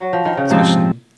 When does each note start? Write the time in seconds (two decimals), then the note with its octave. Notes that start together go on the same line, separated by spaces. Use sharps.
0.00 F#3
0.13 F3
0.25 D#3
0.37 C#3
0.50 G#2 C3 F3 C4